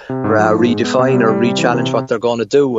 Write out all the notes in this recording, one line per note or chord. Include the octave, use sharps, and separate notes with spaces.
C3
G#2
F3
G#2
G#3
B3
C3
G3
G3
C3
E3
C3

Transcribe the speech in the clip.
uh, redefine or re-challenge what they're going to do.